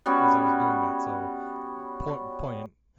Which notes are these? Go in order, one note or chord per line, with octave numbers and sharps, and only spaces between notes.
G3 B3 C#4 F#4